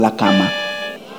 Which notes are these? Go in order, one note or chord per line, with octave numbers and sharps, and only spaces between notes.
D5 G#5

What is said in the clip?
la cama.